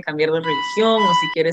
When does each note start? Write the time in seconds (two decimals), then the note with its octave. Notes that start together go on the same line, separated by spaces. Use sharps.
0.44 B5
0.98 B5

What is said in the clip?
cambiar de religión o si quiere